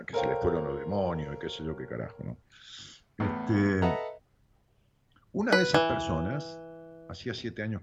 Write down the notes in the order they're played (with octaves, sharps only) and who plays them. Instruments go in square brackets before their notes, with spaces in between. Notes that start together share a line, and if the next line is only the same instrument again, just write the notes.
[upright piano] A4 A#4 C5 C#5 F5 G5
[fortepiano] E2 A2 B3
A4 B4 D#5 E5 F#5 A#5
[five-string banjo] B4
E3